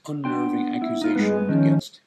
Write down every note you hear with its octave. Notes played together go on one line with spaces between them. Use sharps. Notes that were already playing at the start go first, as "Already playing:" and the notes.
B3 D4 G5 C6
E4
D#4 F4
G2 G#3 B3
D#3 F3 C#4